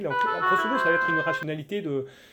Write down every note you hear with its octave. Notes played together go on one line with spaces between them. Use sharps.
B4
A4
F#4
E4
C5